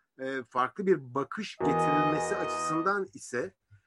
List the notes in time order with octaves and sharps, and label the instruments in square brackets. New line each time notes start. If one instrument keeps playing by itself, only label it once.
[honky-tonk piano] E2 [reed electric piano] F#4 A#4 [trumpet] D#5 [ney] G#5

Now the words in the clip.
e, farklı bir bakış getirilmesi açısından ise